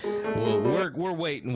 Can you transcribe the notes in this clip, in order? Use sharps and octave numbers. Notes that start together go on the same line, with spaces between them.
G#3
A3
G#3
G3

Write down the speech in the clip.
well, we're we're waiting.